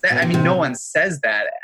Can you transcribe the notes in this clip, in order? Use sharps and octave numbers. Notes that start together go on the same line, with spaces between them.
B2
C3
C3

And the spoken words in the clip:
That, I mean, no one says that.